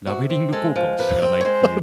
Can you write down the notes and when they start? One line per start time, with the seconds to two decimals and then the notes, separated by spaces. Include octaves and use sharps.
0.06 C3 F#4
0.30 C4
0.53 G#3 A4
0.76 F3
0.99 C3 B4
1.22 C4
1.41 C#5
1.45 G#3 C5